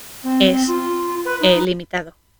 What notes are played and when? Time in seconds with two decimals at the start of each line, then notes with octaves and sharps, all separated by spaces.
0.23 C4
0.52 C4
0.67 F4
1.25 B4
1.40 D#4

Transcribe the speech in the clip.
es eh, limitado.